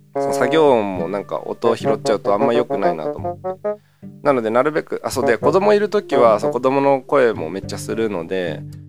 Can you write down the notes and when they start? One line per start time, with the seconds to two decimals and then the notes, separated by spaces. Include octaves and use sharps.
0.16 C#3
1.65 B2
1.85 C#3
2.05 C#3
2.25 B2
2.40 C#3
2.55 D3
2.70 C#3
2.84 F3
3.05 D3
3.24 F3
3.44 F#3
3.65 G#3
5.23 C#3
5.43 B2
6.12 C#3
6.43 D3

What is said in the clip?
その作業音もなんか音を拾っちゃうとあんま良くないなと思って。なのでなるべくあそうで子供いる時はそう子供の声もめっちゃするので